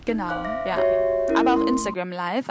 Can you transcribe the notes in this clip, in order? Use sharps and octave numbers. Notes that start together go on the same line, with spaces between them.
D#4
C5 F5 D6 F#6
E5 D6 A#6
F#4 G4 C#5 E5
C#4 E4 A#4
A3 C6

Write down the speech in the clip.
Genau, mhm. ja. Okay aber auch Instagram Live.